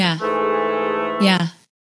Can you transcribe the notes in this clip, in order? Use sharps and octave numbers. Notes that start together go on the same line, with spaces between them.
G#2 E3 A3 G#4 A4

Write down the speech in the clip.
Yeah, yeah.